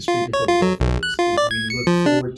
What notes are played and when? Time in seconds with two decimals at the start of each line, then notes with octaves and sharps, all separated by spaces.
0.08 F4
0.33 C#5
0.48 F4
0.62 F#3
0.80 B1
1.03 F#6
1.19 F4
1.37 D5
1.51 G#6
1.70 C#7
1.87 F3
2.06 D4